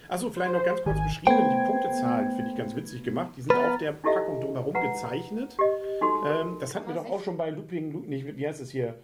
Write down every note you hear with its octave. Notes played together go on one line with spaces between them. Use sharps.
C5
G#1 D#3 G#5
A3 B3 C5 G5 G#6
B3 B4 A#5 F6 A6
D#4 E4 G4 A4 D#5 E5
B4 F#5 A#5
G4 D#5
D#4 F#4 A4 C6
A#4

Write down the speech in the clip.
Achso, vielleicht noch ganz kurz beschrieben. Die Punktezahlen finde ich ganz witzig gemacht. Die sind auf der Packung drumherum gezeichnet. Ähm, das hatten wir doch auch schon bei Looping, nicht, wie heißt es hier?